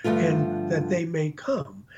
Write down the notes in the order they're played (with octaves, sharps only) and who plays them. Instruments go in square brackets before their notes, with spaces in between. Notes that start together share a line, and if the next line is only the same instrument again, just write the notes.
[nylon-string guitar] G2 D3 F3 A3 F4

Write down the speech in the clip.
and that they may come.